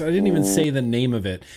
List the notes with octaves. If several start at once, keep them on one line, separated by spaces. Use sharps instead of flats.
G2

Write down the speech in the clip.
I didn't even say the name of it.